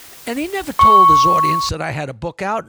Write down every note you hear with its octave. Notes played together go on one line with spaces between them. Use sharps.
C#6